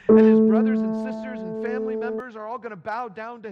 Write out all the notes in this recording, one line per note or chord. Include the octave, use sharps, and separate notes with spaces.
A3